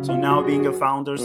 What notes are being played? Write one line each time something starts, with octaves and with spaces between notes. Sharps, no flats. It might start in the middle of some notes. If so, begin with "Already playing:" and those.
Already playing: C#3 F#3
F4
F#2 F#4
G#4
F#4
G#4
F#4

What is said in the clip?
So now being a founder, mm-hmm.